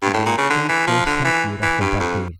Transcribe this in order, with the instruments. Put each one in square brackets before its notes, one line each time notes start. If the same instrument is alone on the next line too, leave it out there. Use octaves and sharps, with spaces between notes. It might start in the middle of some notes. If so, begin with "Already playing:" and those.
[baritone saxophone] G2
A2
A#2
C#3
D3
E3
F3
D3
E3
E3
G2
F2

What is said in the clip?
de qué cosa quieras compartir.